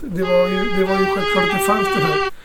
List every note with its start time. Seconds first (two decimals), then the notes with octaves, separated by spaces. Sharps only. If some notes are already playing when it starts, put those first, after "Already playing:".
0.22 G#4
0.86 G4
1.18 G#4
1.50 G4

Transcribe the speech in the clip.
det var ju, det var ju självklart att det fanns den här